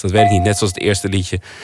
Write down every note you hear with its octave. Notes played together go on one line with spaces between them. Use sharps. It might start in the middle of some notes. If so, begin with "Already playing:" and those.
F5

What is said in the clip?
Dat weet ik niet. Net zoals het eerste liedje